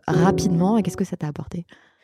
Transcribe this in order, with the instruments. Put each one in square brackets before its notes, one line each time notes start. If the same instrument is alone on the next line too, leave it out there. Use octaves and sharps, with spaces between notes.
[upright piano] E2 C#3 E3 F#3 F#4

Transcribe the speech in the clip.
rapidement et qu'est-ce que ça t'a apporté?